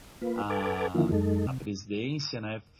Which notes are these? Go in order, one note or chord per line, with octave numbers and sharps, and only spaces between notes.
A#3 F4 B4
A4 B4 G#5 A5 D6
D3 D#3 F3 A#3 E4 F4
F#2 G#3 D#4 A4
C3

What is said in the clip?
a, a presidência, né?